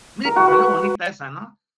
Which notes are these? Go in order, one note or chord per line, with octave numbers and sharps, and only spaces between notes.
A#4
F#4
B4